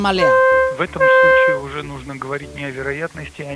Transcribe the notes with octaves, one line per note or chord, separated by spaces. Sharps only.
C5
C5